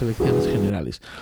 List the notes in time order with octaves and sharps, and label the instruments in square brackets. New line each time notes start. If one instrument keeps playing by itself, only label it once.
[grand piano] G2 E3 G#3 B3 F#4 G#4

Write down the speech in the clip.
elecciones generales,